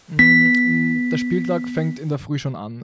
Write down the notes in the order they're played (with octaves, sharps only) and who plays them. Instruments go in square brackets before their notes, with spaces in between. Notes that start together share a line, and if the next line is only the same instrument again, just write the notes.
[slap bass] B3 [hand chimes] B6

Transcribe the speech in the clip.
Mm, der Spieltag fängt in der Früh schon an.